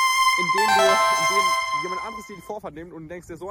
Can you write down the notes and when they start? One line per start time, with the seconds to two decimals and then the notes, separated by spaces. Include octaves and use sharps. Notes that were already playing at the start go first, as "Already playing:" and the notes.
Already playing: C6
0.58 A5
0.68 G5
0.79 E5
0.89 C6